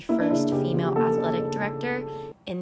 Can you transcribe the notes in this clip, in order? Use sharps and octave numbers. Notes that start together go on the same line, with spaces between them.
A#3 E4
D4
C#3 E4
C#3 G4
F3
G4
A#3 A4
C#3
C#3